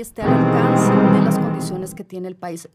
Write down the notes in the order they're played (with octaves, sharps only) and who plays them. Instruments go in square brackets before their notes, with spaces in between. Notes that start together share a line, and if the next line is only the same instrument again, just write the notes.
[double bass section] B2 D#3 E3 G3 G#3 C4